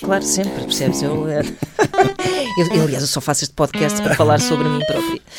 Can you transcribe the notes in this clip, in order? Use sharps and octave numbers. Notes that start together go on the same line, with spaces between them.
D2
C2
G#1
C#2
D#1
G4
F#4
B5
A3
G#3
A2
B3
D#5
E4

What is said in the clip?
Claro, sempre, percebes? Eu, eu, aliás, eu só faço este podcast para falar sobre mim própria